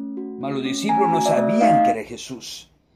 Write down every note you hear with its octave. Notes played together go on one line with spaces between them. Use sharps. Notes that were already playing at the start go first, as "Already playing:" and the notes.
Already playing: A3 C#4
F#4
A3
C#4
A3 G#5 A#5
F#4
D5 E5
A3
D#4 D#5 F5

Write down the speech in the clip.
Mas los discípulos no sabían que era Jesús.